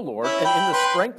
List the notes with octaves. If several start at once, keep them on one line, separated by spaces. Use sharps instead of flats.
C#4 E4
G5 B5
B4 G5 C6